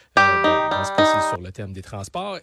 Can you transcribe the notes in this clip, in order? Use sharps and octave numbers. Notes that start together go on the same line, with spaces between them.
G3 G4
D#4
G3
D#4